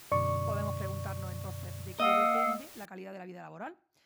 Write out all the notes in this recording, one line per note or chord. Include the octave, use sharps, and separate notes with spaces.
F#2 B2 D3 D5 C#6
A#3 D#5 F5 F#5 E6